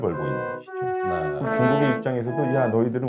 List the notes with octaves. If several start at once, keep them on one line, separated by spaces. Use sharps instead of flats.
B2 D#3 D#4 F#4 B4 C5
F#4
E2 A#2 C#3 A3
A2 D#3 E3 E4 G#5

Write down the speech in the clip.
벌고 있는 것이죠. 네. 그럼 중국의 입장에서도 야 너희들은